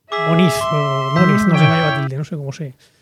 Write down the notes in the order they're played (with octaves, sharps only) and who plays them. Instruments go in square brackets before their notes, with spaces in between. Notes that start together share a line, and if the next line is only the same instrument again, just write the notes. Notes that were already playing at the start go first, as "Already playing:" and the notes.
[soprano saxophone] G#4 [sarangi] E5 [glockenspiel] D6 E6 B6
[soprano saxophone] C6 [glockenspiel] D6
[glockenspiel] E6 G6 B6
[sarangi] E4 [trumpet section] C#5 G5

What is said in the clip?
Moniz o Moniz, no sé, no lleva tilde, no sé cómo se,